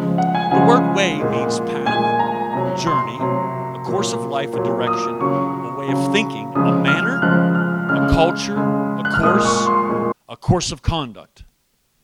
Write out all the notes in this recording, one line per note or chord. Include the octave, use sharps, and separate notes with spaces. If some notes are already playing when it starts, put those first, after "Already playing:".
Already playing: C#3 F3 G#3
F#5
G#5
C#3 F3 G#3 F#5
A#2 G#3
A#2 G#3 G#5
A#5
C3 F#3 A#5
C6
C3 F#3
A#2 F#3
A#2 F#3
D#6
C#3 F#3 C#6
C#3 F#3
C#3 F3 G#3 D#6
F6
C#3 F3 G#3 F#6
F6
C#3 G#3 F6
C#3 G#3
F#6
F6
A#2 G#3 D#6
C#6
C6
A#2 G#3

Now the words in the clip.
The word way means path, journey, a course of life, a direction, a way of thinking, a manner, a culture, a course, a course of conduct.